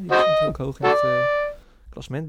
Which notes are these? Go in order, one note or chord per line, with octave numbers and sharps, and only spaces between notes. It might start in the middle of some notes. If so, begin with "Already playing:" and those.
F#4 C5 D#5
F#4 A4 D5